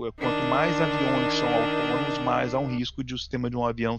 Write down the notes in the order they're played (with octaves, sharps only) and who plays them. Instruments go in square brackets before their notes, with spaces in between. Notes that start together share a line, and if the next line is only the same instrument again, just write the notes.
[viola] D#3 D4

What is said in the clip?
quanto mais aviões são autônomos, mais há um risco de o sistema de um avião